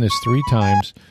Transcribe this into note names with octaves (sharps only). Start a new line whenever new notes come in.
C#6
C#6
B5
G#5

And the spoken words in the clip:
this three times.